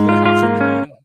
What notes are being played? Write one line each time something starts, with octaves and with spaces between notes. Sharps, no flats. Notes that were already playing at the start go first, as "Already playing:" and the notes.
Already playing: G#2 G#3
F4
F4
A#3
C#4